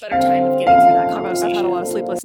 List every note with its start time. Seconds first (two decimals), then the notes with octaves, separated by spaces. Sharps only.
0.12 D3 G3 C4 F5
0.67 F3 C4 F4 A4 F5
1.22 F3 C4 F4
1.76 F3 A#3 D4 A4 C5